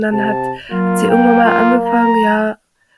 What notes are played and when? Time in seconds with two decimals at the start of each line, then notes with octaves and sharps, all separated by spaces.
0.12 C3 A5
0.71 F#3 A#3 F4
1.10 G5
1.44 F4
1.86 A#5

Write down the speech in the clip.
dann hat, hat sie irgendwann mal angefangen, ja,